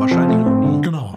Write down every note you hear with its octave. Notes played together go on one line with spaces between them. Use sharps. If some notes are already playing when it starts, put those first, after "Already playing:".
Already playing: C4
F3
A3
C4
D3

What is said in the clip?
Wahrscheinlich noch nie. Genau.